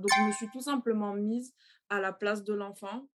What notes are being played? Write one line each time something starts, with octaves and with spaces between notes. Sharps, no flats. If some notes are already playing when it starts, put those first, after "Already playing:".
G5 C6 A6 C#7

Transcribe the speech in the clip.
Donc je me suis tout simplement mise à la place de l'enfant.